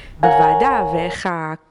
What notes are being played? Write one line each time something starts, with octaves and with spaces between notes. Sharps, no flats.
A#4 C#5 F5 F#5 G#5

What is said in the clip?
בוועדה ואיך